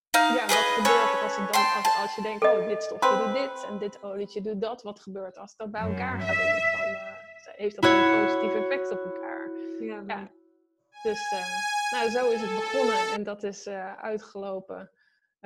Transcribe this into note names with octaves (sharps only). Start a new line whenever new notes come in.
D#4 F5
G#4 B4 D5 D#5
C#4 A4 B4 C#5
G5 A5 C6
A5
A4 D#5
C4 B4
F#2
E5
E4 F#4 C#5
G#5
A4